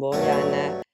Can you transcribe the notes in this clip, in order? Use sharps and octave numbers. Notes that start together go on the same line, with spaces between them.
G2 F#3 A3 C#4 C#6
C#6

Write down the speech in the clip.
bu. Yani